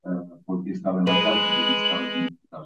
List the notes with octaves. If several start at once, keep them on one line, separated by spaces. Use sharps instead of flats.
G#3 B4 F#7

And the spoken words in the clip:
uh, por qué estaba en la cárcel y no estaba en un hospital